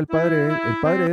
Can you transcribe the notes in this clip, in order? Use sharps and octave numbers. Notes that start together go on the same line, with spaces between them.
E4
E4
C4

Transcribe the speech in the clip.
el padre es, el padre